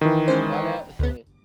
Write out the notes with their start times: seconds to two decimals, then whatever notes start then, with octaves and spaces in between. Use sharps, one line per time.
0.01 D#3 E3
0.28 G#3 C#4 C5
0.99 D2 B3